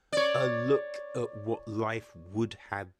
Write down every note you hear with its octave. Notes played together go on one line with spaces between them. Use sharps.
C#5 D5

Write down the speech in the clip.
a look at what life would have